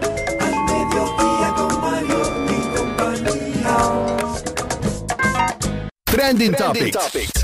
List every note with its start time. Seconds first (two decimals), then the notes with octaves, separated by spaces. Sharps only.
0.17 C7
0.53 A5 C#6
1.18 A5 D#6
2.03 D2 D6
3.65 G2 D3 G3 A#3
5.19 C5
5.34 B3 A#5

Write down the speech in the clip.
al mediodía con Mario y compañía. Trending Topics.